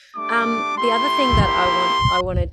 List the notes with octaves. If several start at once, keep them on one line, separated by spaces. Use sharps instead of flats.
A3 D4 G4 D6
A3 E4 G4 C6
A#3 E4 G4 C6